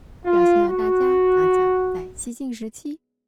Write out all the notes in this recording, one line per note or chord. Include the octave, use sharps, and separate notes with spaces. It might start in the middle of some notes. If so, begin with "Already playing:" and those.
F4
F#4